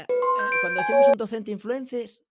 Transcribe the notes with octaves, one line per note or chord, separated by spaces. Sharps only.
B4
C6
G6
D7
G#5
C#5